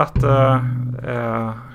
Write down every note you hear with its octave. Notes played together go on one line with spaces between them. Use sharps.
B2 D3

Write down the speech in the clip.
att eh, eh,